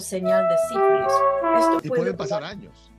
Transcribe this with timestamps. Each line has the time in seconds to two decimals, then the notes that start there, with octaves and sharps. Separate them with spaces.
0.24 E5
0.74 G4
1.05 C#5
1.43 E4